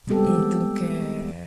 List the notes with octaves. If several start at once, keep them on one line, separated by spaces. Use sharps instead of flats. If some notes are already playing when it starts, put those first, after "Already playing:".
G3 G#3 B3 C4 G4 A4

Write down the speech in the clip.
et donc, euh,